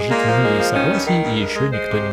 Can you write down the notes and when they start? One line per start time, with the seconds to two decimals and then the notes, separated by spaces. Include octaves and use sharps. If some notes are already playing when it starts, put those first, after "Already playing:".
Already playing: G#3
0.10 A#2 A#3
0.27 F3
0.43 G#3
0.59 F3
0.74 D#3 C#4
0.91 G2
1.07 D#3 A#4
1.24 G2
1.40 G#3
1.55 G#3
1.72 G#3 C5
1.89 C3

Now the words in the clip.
жить в мире и согласии еще никто не